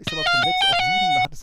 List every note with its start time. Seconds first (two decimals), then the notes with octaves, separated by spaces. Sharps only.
0.08 D#5
0.26 F5
0.44 F#5
0.61 G5
0.73 F5
0.79 F#5